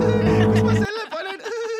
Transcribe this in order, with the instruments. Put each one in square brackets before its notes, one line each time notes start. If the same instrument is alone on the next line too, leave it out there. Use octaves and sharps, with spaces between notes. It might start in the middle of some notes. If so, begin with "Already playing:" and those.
Already playing: [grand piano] A1 G#2 E3 A3 B4
A1 G#2 E3 A3